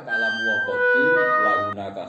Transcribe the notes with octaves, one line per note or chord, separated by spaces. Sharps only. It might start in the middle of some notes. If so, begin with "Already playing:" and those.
G6
B4
D#5